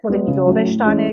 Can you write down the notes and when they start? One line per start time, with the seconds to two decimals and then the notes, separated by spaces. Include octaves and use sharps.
0.09 G#3 B3
0.28 C#3
0.47 F#3 A3 C#4
0.65 A2
0.85 E3 G#3 C#4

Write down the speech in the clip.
modeli miydi o? Beş tane